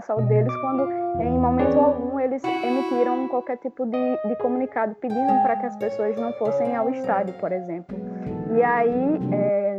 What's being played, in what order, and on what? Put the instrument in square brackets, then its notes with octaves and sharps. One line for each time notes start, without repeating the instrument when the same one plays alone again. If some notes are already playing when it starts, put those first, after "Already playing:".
[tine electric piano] B2 D#5
D6
F4 F5
E2 E3
C4 C#4 G#4 B4 C#5 D5
[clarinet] E4 [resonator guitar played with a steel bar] F#4
[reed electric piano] D#5
G#4
[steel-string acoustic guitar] G5
G#3
C#5
D5
C#3
C4
F#3
F5
[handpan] F#3 G#3 B3
D#3 E3 A4
F#3 C4
C3 F3 G3 A#3 D4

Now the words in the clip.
saúde deles quando, em momento algum, eles emitiram qualquer tipo de, de comunicado pedindo para que as pessoas não fossem ao estádio, por exemplo. E aí, é,